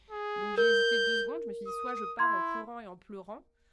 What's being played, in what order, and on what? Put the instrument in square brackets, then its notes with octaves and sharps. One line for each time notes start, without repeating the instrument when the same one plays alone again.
[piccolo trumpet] G#4
[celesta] A#4 [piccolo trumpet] G6
[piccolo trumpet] D#6
[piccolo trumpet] E4 [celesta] C6 G#6